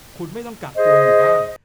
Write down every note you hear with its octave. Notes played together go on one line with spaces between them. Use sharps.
G#4 C5 D#5